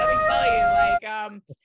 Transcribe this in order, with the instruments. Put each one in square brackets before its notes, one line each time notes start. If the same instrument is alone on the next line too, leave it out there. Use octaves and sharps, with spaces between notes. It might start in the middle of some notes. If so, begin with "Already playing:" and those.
Already playing: [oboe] D#5
F5